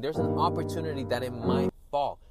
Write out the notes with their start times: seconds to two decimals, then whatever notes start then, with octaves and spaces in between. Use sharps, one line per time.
0.14 G2 D#3 G3 A#3
1.41 F#2 C#3 F#3 A#3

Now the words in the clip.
There's an opportunity that it might fall.